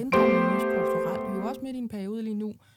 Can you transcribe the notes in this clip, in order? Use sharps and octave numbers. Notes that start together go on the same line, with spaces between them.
A3 B3 G4 C5 C6 D7